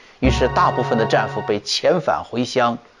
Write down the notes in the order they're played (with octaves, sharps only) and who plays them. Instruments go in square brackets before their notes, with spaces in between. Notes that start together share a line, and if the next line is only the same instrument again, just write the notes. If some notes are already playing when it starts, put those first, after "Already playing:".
[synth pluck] C2 A#2 [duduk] C#3 [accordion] F#4 A#5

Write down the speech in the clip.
于是，大部分的战俘被遣返回乡，